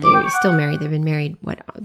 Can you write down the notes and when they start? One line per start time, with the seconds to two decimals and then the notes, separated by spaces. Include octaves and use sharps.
0.04 D6
0.14 G5
0.23 C#6
0.33 F#5